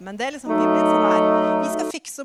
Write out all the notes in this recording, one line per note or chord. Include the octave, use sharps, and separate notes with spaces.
F#3 A3 D#4